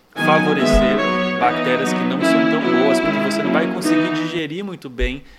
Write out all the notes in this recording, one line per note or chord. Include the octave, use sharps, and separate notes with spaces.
D#3 F#3 B3 G#5
D#3 G#3 B3 E5
F#3 B3 C#5
E3 B3 D#4
F#3 B3
E3 A#3 C#4 E4
F#3 B3 E4
D#3 G#3 C#4
F#3 A#3 C#4
E3 B3 D#4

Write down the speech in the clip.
favorecer bactérias que não são tão boas, porque você não vai conseguir digerir muito bem